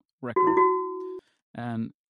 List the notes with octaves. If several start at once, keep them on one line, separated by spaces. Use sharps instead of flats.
F#4
E4
F#4